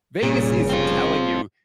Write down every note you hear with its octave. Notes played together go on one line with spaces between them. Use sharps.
F1 A#2 C#3 G3
C4 F4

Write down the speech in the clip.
Vegas is telling you